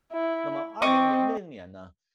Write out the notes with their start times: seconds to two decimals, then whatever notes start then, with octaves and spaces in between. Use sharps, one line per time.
0.12 E4
0.82 C4 D#5 C#6 D6